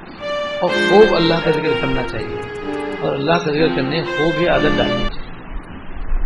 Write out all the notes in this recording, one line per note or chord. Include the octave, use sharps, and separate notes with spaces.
D5
F3 G#3 D4 C5
A#4
F3 C4 A#4
G#4
D3 G3 D4
F3 C4
C5
F3 G#3 D4 D5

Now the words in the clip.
اور خوب اللہ کا ذکر کرنا چاہیے اور اللہ کا ذکر کرنے کو بھی عادت ڈالنی چاہیے۔